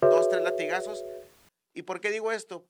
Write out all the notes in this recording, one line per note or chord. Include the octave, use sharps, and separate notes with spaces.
F#4 G#4 B4 C#5 E5